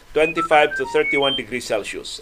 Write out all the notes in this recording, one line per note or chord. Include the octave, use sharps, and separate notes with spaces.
D#7
E6
F#6
G6
A#5
C#7
G7